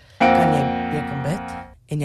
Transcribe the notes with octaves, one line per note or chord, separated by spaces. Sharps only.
F2 A#3 C4 F#5 D7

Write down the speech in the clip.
kan jy jy kan bid en